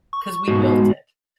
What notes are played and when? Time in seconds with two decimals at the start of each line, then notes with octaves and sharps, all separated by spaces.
0.13 C#6
0.48 G#2 B2 F#4